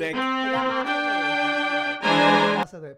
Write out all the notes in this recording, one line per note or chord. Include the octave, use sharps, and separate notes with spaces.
C4
D4 G5
E3 G#3 D4 C5 G#5 A#5